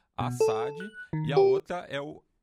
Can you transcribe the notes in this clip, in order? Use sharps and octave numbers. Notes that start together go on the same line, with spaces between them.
B2
A4
F#6
D#3
G4